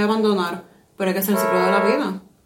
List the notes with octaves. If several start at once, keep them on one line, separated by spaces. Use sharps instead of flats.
A4 A#4 C#5 E5 B5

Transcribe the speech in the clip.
a abandonar. Pero es que es el ciclo de la vida.